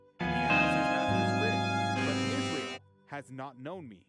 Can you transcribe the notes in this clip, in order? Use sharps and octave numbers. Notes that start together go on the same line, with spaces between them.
D#2 F3 B3 F5 G#5
C2 D#4 C5
G#2 F#3
C3 B3 C4